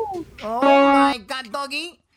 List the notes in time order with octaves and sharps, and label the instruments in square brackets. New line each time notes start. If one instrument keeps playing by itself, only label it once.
[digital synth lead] C#4 [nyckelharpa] C#5